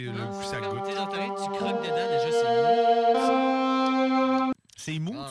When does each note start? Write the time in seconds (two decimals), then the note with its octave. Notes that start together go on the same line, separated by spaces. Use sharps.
0.06 G3
1.61 A#3
3.15 C4